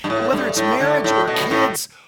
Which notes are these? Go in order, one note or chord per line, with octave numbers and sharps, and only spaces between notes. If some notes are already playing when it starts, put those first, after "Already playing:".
G2
A2
G2
A2
D3
A2
B2
A2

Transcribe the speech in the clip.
whether it's marriage or kids